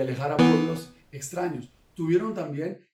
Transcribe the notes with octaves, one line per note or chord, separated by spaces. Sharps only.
E3 B3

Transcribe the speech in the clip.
alejar a pueblos extraños. Tuvieron también